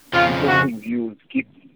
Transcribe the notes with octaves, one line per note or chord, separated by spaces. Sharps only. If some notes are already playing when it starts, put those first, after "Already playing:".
F2 C#3 F3 F4
F#4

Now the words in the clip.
dissenting views keeps